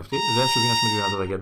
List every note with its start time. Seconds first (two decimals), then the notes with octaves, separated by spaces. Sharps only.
0.14 A#5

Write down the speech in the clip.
αυτή. Δεν σου δίνει τη δυνατότητα για